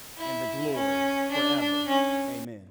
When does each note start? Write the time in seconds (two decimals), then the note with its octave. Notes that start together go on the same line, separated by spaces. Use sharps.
0.17 E4
0.74 C#4
1.31 D4
1.59 D4
1.88 C#4